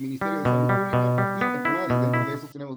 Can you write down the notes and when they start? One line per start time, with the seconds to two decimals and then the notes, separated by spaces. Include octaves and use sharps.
0.21 G3
0.45 B2
0.69 G3
0.93 B2
1.18 G3
1.41 B3
1.65 E4
1.90 B2
2.14 E4